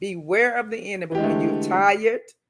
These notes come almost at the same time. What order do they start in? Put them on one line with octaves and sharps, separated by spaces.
E3 G4 G#3 D3 A3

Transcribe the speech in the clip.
Beware of the enemy when you're tired,